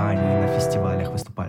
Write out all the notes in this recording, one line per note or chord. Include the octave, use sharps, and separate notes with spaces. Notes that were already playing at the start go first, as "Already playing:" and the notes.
Already playing: E3 C4 E4
E1 E2 C3 G3 G4
E4
G4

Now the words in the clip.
Испании на фестивалях выступали,